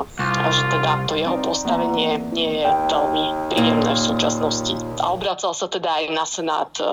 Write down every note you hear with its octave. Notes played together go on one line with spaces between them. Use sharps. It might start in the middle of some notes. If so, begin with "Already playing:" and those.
C2 F4
C4 D#4 D5
E2 A#3 E5 A#5
D#2 G5
A#2